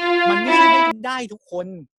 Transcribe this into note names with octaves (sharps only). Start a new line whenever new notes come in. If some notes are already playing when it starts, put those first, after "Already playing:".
Already playing: F4
E4